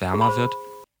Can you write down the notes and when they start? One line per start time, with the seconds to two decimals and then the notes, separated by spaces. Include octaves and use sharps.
0.14 G#4
0.21 B5
0.29 C5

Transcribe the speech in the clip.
wärmer wird.